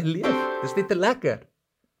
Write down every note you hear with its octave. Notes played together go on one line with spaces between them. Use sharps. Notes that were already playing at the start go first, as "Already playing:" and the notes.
C4 D4 F#4 G4 A4 C5